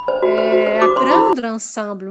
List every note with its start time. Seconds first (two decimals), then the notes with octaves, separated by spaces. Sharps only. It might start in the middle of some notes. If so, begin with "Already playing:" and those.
Already playing: B5
0.08 C5
0.22 F#4
0.38 C5
0.52 F#4
0.66 C5
0.82 F#4 D6
0.96 C5 C6
1.11 E4 B5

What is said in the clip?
euh, apprendre ensemble.